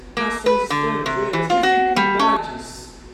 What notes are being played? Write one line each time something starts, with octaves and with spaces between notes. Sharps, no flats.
A#3
B4
D3
C3
E3
F4
F#4
G3
C#4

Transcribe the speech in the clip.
nações estrangeiras, dificuldades